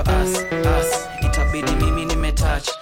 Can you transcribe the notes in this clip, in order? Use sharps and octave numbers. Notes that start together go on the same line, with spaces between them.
F#3
B6
E3
B4
F#5
D#7
B6
C3
D#6